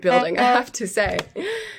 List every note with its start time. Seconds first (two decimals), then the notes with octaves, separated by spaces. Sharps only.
0.11 B3
0.39 B3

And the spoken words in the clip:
building. I have to say.